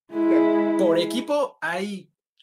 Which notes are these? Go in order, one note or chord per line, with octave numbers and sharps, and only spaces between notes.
G#3 E4